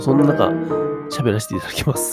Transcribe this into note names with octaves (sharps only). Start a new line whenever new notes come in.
E3
D#3
E3
D3